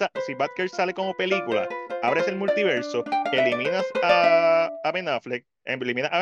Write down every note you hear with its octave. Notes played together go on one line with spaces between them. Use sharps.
B4 C5
B4
F4
B4
F4 D5
C5
F4
B4
F4 C5
B4
F4 C5
D4 D5
D4
D4
G5
F5
B4 E5
D5
B4 C5
C5
B4 C5
D5
D4 E5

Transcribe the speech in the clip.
si Batgirl sale como película, abres el multiverso, eliminas a, a Ben Affleck, eliminas a